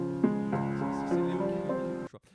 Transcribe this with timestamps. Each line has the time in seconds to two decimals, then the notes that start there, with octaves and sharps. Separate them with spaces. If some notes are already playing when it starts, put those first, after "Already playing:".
Already playing: C#3 F3
0.24 G#3
0.53 C#2
0.81 C#3
1.11 F3
1.40 G3
1.69 C4